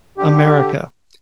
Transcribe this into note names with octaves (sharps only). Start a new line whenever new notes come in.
D3 G4